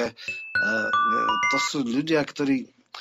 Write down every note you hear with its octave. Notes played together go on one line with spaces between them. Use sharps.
E7
F#6
D6
B5
C7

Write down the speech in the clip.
E, to sú ľudia, ktorí